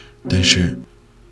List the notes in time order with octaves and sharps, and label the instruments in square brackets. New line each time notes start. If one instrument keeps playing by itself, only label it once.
[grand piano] C3 F#3 B3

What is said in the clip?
但是，